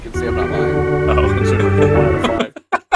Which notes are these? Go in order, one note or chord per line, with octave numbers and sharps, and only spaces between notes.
E2 F#4
F#4
E2
G4
D3 F#4
D3
D3
D2
G2 G4
G2 A4
G2 G4
D3 A4
E2 F#4
E4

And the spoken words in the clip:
can see I'm not lying. Oh, Consumerism. one out of five.